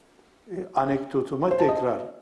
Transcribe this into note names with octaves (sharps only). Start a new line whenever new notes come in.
C5
A5
D#5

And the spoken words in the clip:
e, anekdotuma tekrar